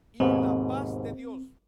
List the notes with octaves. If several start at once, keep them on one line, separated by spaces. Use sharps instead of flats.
D#2 G#2 B2 C4